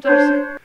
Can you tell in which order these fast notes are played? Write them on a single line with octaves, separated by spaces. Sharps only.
C#5 C5 D4